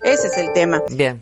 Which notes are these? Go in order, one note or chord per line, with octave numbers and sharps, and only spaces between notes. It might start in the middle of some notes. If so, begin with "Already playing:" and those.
Already playing: A4 G6
D5
C5
G5
A4
A4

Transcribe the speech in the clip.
Ese es el tema. Bien.